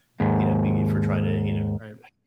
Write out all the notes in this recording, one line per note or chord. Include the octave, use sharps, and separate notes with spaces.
D#2 G#2